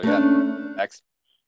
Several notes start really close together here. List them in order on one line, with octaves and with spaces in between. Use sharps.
A3 D4 C#4